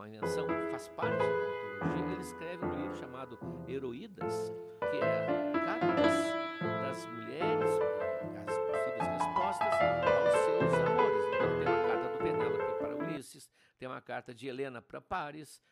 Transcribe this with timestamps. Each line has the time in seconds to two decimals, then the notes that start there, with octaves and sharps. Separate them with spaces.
0.22 F2 E3 G#4 B4
0.49 E4 G#4
1.02 A2 E3 B4
1.11 C5
1.20 G#4 B4
1.81 E2 D3 F3
2.62 F2 D3 F3
3.41 E2 C3 F3
4.21 A2 F3 F4 A4
4.82 B4 D5
5.01 A2 E3 C5 E5
5.28 D4 F4
5.54 E4
5.81 G#2 F3 F4
5.89 E4
5.97 D4
6.04 E4
6.61 A2 F3
7.40 G#2 E3 F4 A4
7.60 A4 C5
7.81 B4 D5
8.00 C5 E5
8.20 G#2 F3
8.47 A4 C5
8.69 D5
8.74 C5 E5
9.00 F2 D3 F3 E5 G#5
9.20 G#5 B5
9.36 B5
9.40 F5 A5
9.61 E5 G#5
9.72 E5
9.80 E2 B2 D5 F5
10.03 C5
10.06 B4 D5
10.26 D5
10.33 A4 C5
10.60 E2 C3 E3 C5
10.73 B4
10.86 A4
10.98 G#4 B4
11.32 C5
11.40 E2 B2 G#4 B4
11.66 F4 A4
11.84 B4
11.93 F4 A4
12.20 G#2 E3 F4 A4
12.34 A4
12.40 G#4 B4
12.59 A4 C5
12.80 D4
13.00 E3 E4